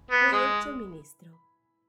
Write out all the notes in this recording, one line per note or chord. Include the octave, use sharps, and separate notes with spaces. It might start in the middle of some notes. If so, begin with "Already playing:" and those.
B3
G#3